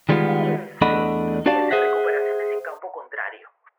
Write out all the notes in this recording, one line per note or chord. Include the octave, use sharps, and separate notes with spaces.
D#3 G3 G#3 B3 F4
E2 A3 D4 D#5 F#5 B5
D4 F#4 G4 D5 F5 A5
G#4 C5 E5 F#5